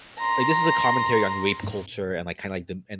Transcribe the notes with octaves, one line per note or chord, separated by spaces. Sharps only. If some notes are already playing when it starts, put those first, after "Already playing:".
A#5 C6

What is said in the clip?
like this is a commentary on rape culture and like kind of like the and